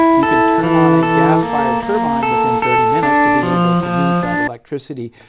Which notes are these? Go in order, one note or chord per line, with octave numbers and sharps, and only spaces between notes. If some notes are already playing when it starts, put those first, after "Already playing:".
Already playing: E4
A4
E3
A4
A#3
A#3
A4
A4
D4
F3
F3
D4